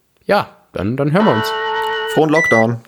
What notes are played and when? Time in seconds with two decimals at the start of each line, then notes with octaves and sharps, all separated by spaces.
1.20 G3 A3 A4 A#5 F#6
2.36 B6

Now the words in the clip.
ja, dann, dann hören wir uns. Frohen Lockdown.